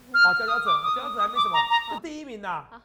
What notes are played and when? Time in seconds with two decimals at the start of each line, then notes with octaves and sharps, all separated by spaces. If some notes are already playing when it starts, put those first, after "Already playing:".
0.14 F6
0.38 F6
0.48 D#6
0.66 D6
0.83 D#6
1.18 D#6
1.36 D6
1.53 A#5
1.70 A#5